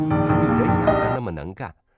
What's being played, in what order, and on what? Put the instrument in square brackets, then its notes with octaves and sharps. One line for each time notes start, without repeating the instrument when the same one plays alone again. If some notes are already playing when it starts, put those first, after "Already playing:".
Already playing: [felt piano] D#3
A#1 D5
A#1
A#2
A#1
C2 D#5